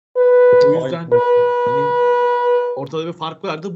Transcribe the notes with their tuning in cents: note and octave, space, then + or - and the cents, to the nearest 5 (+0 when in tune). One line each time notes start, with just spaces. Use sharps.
B4 +0
B4 -25